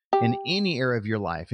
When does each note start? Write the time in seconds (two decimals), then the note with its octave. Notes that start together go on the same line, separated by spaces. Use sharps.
0.13 G4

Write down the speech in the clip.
in any area of your life.